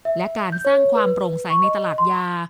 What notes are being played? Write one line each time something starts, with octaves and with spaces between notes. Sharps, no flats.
E5
G6
C#5
B4
C#6
D#5
C6